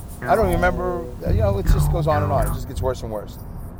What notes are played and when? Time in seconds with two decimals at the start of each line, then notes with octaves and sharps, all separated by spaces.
0.22 B2
1.26 E2 A2
1.65 F1 D#2 D3
2.11 G2
2.38 F#1